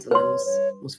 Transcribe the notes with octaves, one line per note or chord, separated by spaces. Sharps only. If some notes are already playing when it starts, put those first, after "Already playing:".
B4 C#5 C6
C#5